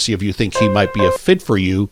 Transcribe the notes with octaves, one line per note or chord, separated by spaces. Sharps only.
C5
C5